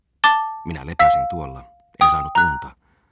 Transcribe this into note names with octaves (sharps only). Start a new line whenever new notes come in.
A5 D6 A6 G7
F5 E6 B6
G5 D#6
A#5 F#6